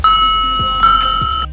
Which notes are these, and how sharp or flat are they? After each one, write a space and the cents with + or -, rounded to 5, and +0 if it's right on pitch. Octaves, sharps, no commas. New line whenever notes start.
E6 -25
E6 +35